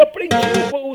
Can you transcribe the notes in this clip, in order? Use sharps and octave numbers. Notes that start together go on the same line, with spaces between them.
A#3
A#3
A#3